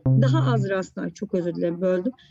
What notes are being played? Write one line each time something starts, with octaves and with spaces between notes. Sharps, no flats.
C3